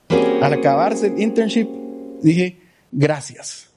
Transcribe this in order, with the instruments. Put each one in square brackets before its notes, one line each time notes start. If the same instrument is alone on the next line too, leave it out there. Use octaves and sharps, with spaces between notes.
[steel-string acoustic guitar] G3 A#3 C4 C#4 F#4 G#4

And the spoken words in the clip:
Al acabarse el internship, dije, gracias.